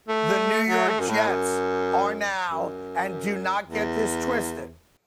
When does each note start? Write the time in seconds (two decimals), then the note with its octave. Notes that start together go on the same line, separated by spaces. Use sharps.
0.09 A3
0.68 F#3
0.89 A3
1.00 F#2
1.08 A2
1.27 F#2
2.48 F#2
3.67 E2